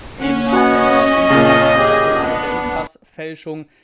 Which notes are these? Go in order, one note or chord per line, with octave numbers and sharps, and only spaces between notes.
A#3 C#4 F#5
B3 F#4 D#5 F#5 G#5
A#2 C#3 F5 A5
G4 G#4
B3 D4